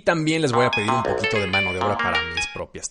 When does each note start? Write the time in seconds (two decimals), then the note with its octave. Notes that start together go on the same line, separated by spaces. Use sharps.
0.53 C3
0.73 G#5
0.88 C3
1.05 B1
1.24 A4
1.36 G#4
1.53 D5
1.81 A#2
1.99 A#3
2.15 A#4
2.37 G#5